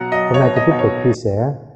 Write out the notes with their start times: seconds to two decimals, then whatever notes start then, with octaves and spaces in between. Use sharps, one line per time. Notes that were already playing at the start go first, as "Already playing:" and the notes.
Already playing: B2 F#3 F#5 A#5
0.12 F#3 D#5
0.34 C#5
0.41 B2
0.56 D#5
0.71 B2
0.79 C#5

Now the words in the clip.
Hôm nay tôi tiếp tục chia sẻ